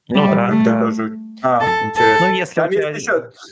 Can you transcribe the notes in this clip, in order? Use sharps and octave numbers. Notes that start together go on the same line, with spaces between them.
G3
A3
A4
A4